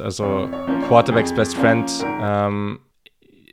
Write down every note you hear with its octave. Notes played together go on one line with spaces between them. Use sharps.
F2 C#5
C#5
F3 A#3 C#4
C#5
F2 G#4
F3 A#3 C#4
G#1 A#4